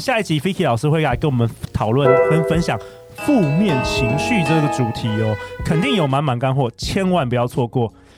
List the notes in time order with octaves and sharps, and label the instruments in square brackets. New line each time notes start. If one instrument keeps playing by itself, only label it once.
[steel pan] G4 B4 E5
[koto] G#3 E4 [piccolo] E7
[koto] E4 [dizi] B4
[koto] A3 [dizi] D#4 [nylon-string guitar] G#4 [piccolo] E7
[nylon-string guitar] A#3 E4 [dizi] G#5
[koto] A4 D#5 E5
[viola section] B4
G#4